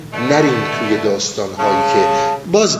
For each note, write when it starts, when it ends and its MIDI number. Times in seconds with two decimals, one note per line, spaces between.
0.13 1.17 47
0.13 1.17 50
0.13 1.17 57
1.58 2.42 49
1.58 2.34 81